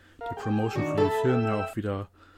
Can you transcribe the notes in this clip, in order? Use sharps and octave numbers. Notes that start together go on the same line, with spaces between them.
A#4 F5
G#4 G5
D#3 D4 F#4
A4 E5 A5 B5
E5 G5 E6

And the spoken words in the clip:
die Promotion für den Film ja auch wieder